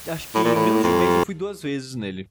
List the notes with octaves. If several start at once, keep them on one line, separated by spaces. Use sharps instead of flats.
A2
A#2
A2
F2